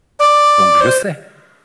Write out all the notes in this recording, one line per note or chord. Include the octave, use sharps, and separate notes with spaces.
D5
C5